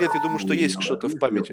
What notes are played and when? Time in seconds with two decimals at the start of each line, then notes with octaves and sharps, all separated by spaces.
0.02 F#6
0.07 A#5
0.11 A5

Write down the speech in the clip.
лет, я думаю, что есть да, что-то в памяти.